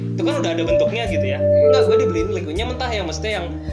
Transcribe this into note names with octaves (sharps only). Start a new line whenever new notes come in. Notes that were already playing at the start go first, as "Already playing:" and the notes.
E4
E4
D5
D5
D5
D5
A4
A4